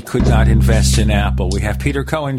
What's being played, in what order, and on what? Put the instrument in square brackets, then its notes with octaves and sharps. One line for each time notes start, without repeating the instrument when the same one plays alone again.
[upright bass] C2 B3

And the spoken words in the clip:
could not invest in Apple. We have Peter Cohen